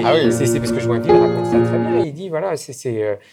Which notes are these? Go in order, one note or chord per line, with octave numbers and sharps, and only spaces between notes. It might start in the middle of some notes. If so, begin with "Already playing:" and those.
Already playing: A#2 F3
A#2
A#2
F3 G#4
A#2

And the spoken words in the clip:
Ah c'est parce que Joinville raconte ça très bien. Il dit voilà, c'est euh,